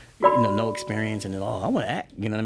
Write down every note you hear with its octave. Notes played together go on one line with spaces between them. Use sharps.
F#4 D5 B5